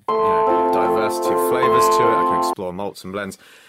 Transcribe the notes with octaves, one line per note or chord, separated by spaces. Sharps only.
A3 C6
C4 F4
A3
C4 F4
A3 C6
C4 F4